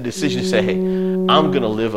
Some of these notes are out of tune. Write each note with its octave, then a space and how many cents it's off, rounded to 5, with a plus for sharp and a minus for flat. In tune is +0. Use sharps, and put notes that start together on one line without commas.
F#3 +10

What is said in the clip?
decision to say, hey, I'm going to live